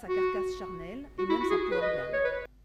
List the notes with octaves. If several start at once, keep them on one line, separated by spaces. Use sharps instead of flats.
F#4
F#4
E4
F#4
G#4
B4
D#5
C#5
B4